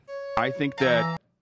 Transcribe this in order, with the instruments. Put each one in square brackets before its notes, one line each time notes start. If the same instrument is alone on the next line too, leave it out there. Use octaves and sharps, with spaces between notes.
[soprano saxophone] C#5
[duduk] E3 [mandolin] F5 G#5 E6 [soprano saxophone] A#5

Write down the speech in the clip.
I think that